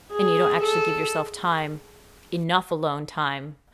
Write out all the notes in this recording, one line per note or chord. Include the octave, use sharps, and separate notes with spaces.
G#4
A4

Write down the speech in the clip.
and you don't actually give yourself time enough alone time